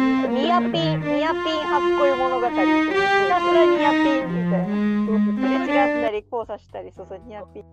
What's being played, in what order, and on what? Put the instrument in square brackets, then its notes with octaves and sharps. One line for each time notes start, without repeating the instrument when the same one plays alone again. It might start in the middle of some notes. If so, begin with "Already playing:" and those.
Already playing: [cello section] C4
A#3
D#3
D4
F4
D#4
G4
F4
D#4
F3
G#3
G#3
C4
D4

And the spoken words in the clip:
ニアピンニアピン初恋物語、そのひたすらニアピンみたいな。そうそうすれ違ったり交差したり、そうそうニアピン。